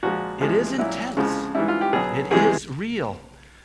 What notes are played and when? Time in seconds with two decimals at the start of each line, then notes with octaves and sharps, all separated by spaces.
0.03 A#2 F3 G#3 F#4
0.41 E2 C3 F3 G#3
0.78 A#2 F#3 E4
1.17 F2 C#3 F3 G#3
1.55 G#2 E3 G3 E4
1.68 F4
1.81 G4
1.93 B2 F#3 G#4
2.31 E2 C3 E3 G#3 G#4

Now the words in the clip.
It is intense. It is real.